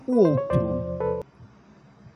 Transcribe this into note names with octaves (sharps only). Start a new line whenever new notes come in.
B4
C5
C#5
E2 C3 F3 C5 D5
A4 B4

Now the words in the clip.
o outro.